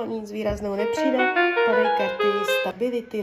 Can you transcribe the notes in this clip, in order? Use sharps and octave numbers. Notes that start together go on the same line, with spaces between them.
A#4
D#4
F#4
F4
A#4
B4
G#5
C5
G#4
C5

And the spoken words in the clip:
ani nic výrazného nepřijde, padají karty stability,